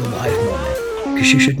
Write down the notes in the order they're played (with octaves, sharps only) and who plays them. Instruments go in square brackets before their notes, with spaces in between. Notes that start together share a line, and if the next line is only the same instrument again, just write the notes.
[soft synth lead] F#4
A4
A#4
C5
C5
A#4
A4
C#4
C4